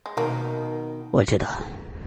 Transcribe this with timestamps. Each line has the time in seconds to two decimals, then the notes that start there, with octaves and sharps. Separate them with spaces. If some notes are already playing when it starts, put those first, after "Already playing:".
0.06 G#3
0.17 B2 D#3 A#3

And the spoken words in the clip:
我知道